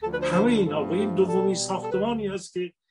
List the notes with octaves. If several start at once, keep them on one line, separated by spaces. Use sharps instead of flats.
D2 D3 F3 A4
B4
C5
C5
G2 F3 A3 A4
G4
B2 G3 A4
A4
D2 D3 G3 B4